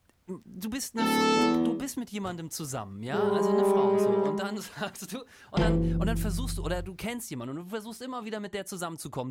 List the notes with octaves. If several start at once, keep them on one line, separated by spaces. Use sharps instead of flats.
D1 A4
E2
G3 G#3
F#1 E3 F3